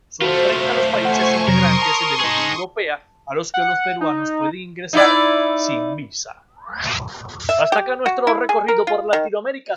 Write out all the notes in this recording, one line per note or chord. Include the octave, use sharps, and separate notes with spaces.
A3 F4 F#4 C5
C5 F#5 G#5 C#6
F2 C3 F#3 A#4 C6 C#6 D#6
A5
D#4 G#4
F#5
D#4
D#4 E4 D5
E5
G4
F#4
E4
G#4
A#4
F4
D#3